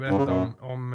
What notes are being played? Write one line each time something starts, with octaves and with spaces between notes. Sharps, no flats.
G2
C#3
F#2